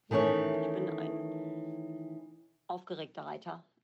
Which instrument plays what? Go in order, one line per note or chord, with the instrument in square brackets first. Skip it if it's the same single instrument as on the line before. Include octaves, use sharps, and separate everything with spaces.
[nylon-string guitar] D#3 E3 A3 C#4 C#5